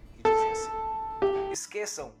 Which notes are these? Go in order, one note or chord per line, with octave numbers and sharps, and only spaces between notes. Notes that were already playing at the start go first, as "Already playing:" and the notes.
A4
G4